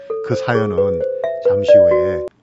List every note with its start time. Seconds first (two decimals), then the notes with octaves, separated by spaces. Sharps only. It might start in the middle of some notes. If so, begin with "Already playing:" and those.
Already playing: C#5
0.10 A4
0.32 C5
0.55 G#4
0.78 B4
1.01 C5
1.24 E5
1.45 B4
1.68 D5
1.91 F#4